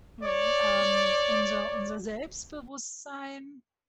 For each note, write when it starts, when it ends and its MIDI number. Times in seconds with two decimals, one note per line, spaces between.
0.23 1.94 73
0.23 1.94 74